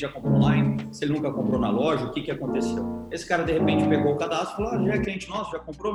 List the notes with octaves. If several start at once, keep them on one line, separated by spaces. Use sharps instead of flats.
F1 D#2 C#3 G#3
A#1 A#2 G#3 B3
F2 F3 A#3 F4
G#1 F#2 D#3
C#2 B2 F#3 A#3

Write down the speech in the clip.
já comprou online, se ele nunca comprou na loja, o que, que aconteceu. Esse cara de repente pegou o cadastro falou: ah, já é cliente nosso, já comprou,